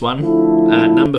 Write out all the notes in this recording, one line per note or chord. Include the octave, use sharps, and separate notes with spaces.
D3 F3 A3 E4 A4